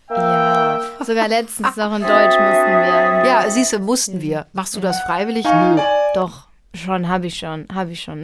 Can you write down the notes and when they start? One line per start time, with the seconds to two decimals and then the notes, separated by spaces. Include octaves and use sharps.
0.10 A#3 E5 G5
2.02 C4 D4 F#4 G#4 A4 E5
4.90 F#5
5.45 D#4 F5 G#5 C#6
5.77 D5 G#5